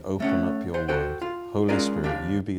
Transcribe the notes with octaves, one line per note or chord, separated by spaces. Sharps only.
A3 C#4 F#5
C5 F#5
F#4 A4 C5 G5
F4
G#3 C#4 F4 G#4 A#4 D5
D#2 D4 G4 F5